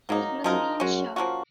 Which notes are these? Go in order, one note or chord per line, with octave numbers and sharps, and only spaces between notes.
G#2 F#3 A#3 D#4
F#2 F3 G#3 D#4 A#4
F#2 G#3 C#4 F#4
F3 A#3 C#4 F#4